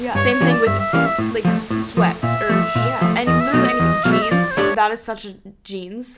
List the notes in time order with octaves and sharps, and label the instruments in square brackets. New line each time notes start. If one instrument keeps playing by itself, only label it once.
[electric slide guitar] G2 [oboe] C#5
[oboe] C#5
[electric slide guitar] E3 G3 A#3 C#4
[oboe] D5
[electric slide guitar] G2 [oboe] E5
[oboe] E5
[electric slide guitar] E3 G3 A#3 C#4 [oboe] F5
[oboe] E5
[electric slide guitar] A2
F3 A3
A2
F3 A3
[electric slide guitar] A#2 [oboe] E5
[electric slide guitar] F3 A3
A#2
F3 A3
[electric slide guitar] E2 [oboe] D#5
[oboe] E5
[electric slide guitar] B2 F#3 A3 [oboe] D#5
[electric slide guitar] E2
[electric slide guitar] B2 F#3 A3 [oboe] F5
[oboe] E5
D#5
[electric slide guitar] F3 [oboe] D5
[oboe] C5
[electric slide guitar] A3 D4 G4 [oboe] C#5